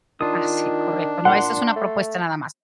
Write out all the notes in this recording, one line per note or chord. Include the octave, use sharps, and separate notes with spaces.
D#3 D4 F4 D#6
A#2 F#5 C6
A3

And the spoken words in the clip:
Ah, sí, correcto. No, esa es una propuesta nada más.